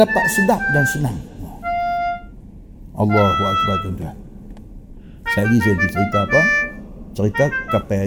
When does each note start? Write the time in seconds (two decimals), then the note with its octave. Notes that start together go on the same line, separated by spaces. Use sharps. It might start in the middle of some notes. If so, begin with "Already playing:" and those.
0.08 A5
0.15 A#5
0.22 A5
0.34 A5
0.59 G5
1.63 F5
3.10 F5
3.19 E5
5.26 A#4
5.44 G4
5.61 A#4
5.78 D5
5.96 F5
6.13 E5
6.30 D5
7.34 A#4
7.51 C5
7.69 E5